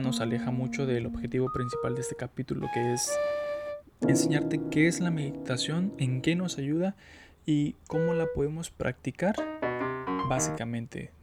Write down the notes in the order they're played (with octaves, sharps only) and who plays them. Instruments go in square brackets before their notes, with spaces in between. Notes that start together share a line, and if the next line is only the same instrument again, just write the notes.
[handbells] A#3
D#6
A#4
[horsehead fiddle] G#5
D5
[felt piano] B2 D#3 E3 C#4 F4
[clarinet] B4
[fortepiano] D#4
B2
C3
F#2
C6
D#2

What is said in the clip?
nos aleja mucho del objetivo principal de este capítulo, que es enseñarte qué es la meditación, en qué nos ayuda y cómo la podemos practicar básicamente